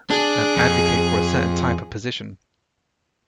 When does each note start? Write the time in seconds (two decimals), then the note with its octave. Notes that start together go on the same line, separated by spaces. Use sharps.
0.10 D4 G#4
0.57 F2